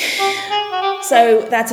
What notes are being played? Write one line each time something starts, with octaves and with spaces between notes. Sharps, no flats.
G4
G#4
F#4
G4
E4